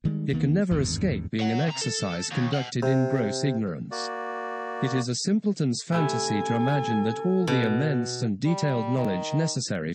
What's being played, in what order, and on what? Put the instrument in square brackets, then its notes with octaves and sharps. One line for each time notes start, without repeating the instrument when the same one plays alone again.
[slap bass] D2 D#3 G3 G#3
D2 D#3 A#3 B3
G#1 E2 G2
[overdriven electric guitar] C#5 F#5
C3 A#5
A4
D#2
D#5 F#5
[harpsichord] C3
[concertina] A#3 F#4 D5
[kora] C3 A3 E4 [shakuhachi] A4 [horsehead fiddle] G#5
[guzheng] B2
[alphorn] G3
D#3